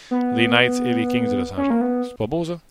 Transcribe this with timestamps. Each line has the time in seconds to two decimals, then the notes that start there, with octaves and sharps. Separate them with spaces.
0.11 B3
1.57 C#4
1.70 A#3
1.81 B3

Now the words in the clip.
les Knights et les Kings de Los Angeles. C'est pas beau, ça?